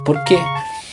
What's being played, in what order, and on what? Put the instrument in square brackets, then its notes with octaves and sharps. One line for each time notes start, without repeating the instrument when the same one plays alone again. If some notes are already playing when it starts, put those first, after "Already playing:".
Already playing: [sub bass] C#3 [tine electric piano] C#6
[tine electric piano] F5
A#5
C#6
C#6
A5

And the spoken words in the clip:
¿Por qué?